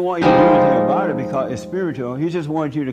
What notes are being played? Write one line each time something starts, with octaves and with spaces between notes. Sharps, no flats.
F3 G3 G#3 D#4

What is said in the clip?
want you to do anything about it because it's spiritual. He just wants you to